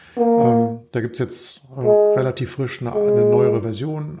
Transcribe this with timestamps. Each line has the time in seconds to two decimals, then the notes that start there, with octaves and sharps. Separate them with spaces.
0.18 A#3
1.84 G#3
2.94 G#3